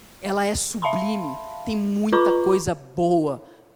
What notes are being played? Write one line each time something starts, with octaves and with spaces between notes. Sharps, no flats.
E5 F5 A5 B5 C6
F4 B4 A#5 B5 C#6 D6